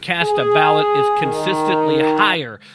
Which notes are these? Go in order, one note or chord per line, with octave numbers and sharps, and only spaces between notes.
G#4
D#3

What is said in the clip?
cast a ballot is consistently higher